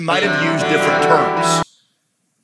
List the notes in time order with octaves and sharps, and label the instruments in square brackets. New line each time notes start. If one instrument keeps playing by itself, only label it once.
[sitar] D3
[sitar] C3 [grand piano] F#3
[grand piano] E3 G3
[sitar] D3 [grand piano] D4 F#4
[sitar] B2 [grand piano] E4 G4
[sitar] C3
[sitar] D3 [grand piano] F#4 A4
[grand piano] E4 G4
[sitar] E3 [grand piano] G4 B4